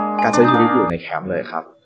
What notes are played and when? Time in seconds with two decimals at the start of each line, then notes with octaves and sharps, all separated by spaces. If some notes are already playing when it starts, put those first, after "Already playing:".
Already playing: G#3 A#3 D4
0.19 G#5
0.33 D4
0.44 D#4 D#6
0.54 A#3 D4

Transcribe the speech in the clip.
การใช้ชีวิตอยู่ในแคมป์เลยครับ